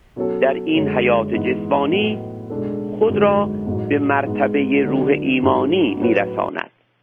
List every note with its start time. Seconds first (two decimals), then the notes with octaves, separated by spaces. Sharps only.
0.16 B2 F#3 C#4 F#4 A4
0.75 F#2 D3 G#3 C#4
1.33 G#2 E3 B3
1.91 A2 F#3 B3
2.50 B1 B2 G#3 D4 A4
3.08 G#1 F#2 D3 G#3
3.67 A1 G#2 F#3
4.25 G#2 G#3 B3
4.83 D2 D3 F#3 B3 D4
5.41 G#1 G#2 F#3
6.00 A2 F#3 C#4 F#4 B4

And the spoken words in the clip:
در این حیات جسمانی خود را به مرتبه روح ایمانی میرساند